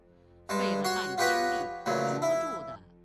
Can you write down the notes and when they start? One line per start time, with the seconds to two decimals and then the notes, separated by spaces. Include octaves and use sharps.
0.49 G2 G#3 A5
0.84 F#4 C#5 C6
1.18 F4 G4 B4 C#5 D#5 F#5
1.86 A1 A#2 C#3 F#3
2.22 E4